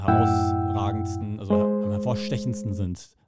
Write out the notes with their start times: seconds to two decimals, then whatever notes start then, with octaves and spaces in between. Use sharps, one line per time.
0.08 F#2 A2 E4 F#5 G5 E6
1.50 G#3 C5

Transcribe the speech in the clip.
herausragendsten, also her am hervorstechendsten sind,